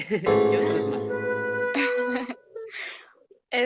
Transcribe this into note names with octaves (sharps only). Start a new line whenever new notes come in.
A1 G#2 E3 A3
B4